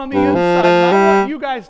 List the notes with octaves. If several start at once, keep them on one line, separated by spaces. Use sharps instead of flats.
G2
F3
F3
G3